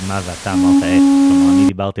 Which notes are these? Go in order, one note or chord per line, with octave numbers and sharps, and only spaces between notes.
C#4
C#4